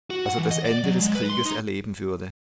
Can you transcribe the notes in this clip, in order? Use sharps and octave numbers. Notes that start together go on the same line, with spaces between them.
F#4
F#5
E3
D#5
D5
F#3
G#3
B4
C6
D#4